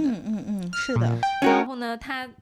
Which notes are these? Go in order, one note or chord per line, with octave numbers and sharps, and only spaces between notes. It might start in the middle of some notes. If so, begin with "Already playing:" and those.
F6
A#2
G5
C#4 F#4 A#4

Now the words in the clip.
嗯嗯嗯，是的，然后呢，他